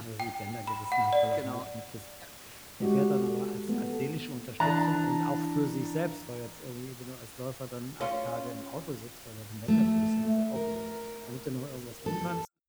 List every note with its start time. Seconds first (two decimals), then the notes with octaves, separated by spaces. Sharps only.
0.20 G5
0.67 B5
0.92 F#5
1.13 D5
2.80 G#3 F#4 G4
3.18 A4
3.69 A3 B3
4.60 E3 D4 A5 A#5 F#6 A6
8.01 C#4 F4
9.68 A3
10.56 A#4
12.06 A4